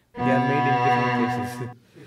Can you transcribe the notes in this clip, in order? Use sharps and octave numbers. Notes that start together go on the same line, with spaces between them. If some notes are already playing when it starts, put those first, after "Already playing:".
B2 B3